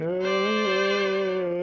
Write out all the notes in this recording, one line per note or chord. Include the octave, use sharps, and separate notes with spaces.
C5 D5